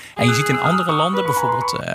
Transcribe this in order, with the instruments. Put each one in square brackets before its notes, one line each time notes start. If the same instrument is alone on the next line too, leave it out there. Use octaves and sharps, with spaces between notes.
[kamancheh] G#4
[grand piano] E6 F#6
E6 F#6
D#6 F6
C#6 D#6
[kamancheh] B4
[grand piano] B5 C#6
G#5 A#5
A#5 C6
B5 C#6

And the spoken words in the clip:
En je ziet in andere landen, bijvoorbeeld